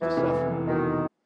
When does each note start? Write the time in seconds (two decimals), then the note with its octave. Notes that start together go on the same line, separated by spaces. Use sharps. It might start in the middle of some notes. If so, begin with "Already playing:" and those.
0.01 E2 E3
0.17 F1
0.34 E2
0.50 E2
0.67 B2 D#3